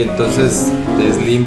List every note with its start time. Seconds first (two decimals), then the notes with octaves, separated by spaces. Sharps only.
0.06 F#3 F#4 D#5
0.19 B1 C3 E4
0.38 F#3
0.56 C#3 C4
0.85 A#3 B3 C#4 E4 F4
1.04 D3 G3 A#4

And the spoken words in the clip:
entonces de Slim